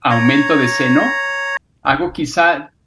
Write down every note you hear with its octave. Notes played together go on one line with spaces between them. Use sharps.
C#5 A#5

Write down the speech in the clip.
aumento de seno, hago quizá